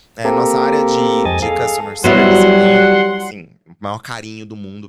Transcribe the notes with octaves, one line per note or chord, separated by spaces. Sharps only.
A#3 C4 G4 A4 A#4
F2 D#5 G#5 A6
G#4 A4 F5
F#3 G3 B3 E4 F#5 C6